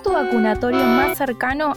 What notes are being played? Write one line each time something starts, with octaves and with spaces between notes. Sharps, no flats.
F#4
E4 F#4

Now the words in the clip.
tu vacunatorio más cercano